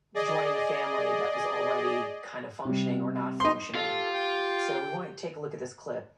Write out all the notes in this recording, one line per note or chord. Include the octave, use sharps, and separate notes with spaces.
G#4 D5 D#5
C3 G3
D#4 C6
F4 G4 A4 F5
G5